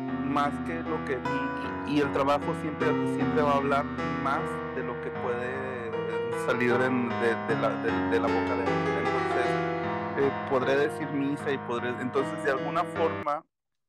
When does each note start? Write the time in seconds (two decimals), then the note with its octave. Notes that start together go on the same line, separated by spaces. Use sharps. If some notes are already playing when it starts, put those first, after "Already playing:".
Already playing: C3 F4
0.08 E2
0.47 E2
0.86 E3
1.25 C#3 B4
1.64 F#2
2.02 F#2
2.42 E3
2.80 C3 A#4
3.20 E2
3.59 E2
3.98 E3
4.37 D#3
4.76 D#3
5.15 G#2
5.54 G#2
5.93 E3 A#4
6.12 A#4
6.32 E3 B4
6.51 A4
6.71 G#2 G4
7.10 G#2
7.49 C#3
7.88 F#2
8.27 F#2 A4
8.47 A4
8.66 E3 G4
8.86 G#4
9.05 E3 G4
9.18 F#4
9.31 F4
9.43 E3 F#4
9.83 G#2
10.22 G#2
10.61 D#3 F4
11.01 D#3
11.39 G#2
11.78 G#2
12.18 E3 D#4
12.57 E3
12.95 G2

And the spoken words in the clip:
más que lo que, y, y, el trabajo siempre, siempre va a hablar más de lo que puede salir de, de, la, de la, boca de alguien. Entonces, eh, podré decir misa y podré, entonces de alguna forma